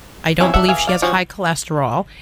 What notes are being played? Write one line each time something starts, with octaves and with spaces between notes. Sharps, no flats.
F2 C#4 E4 C5
D4 E5 F#5
E3 G#4 F5
D5 F5
F3 C#4 F#4 F#5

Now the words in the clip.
I don't believe she has high cholesterol.